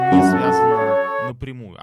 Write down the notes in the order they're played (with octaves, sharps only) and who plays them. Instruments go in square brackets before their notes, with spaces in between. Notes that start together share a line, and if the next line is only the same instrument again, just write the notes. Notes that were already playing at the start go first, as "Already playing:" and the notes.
Already playing: [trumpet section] F#4
[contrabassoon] F#2
[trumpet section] A4
C#5